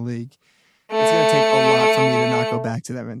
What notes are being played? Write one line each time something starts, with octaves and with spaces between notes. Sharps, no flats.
A3 C#7